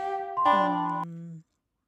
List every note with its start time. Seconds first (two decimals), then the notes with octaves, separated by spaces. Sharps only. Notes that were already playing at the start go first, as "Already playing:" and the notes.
Already playing: G4 F5
0.37 C6
0.45 D4 G5 B5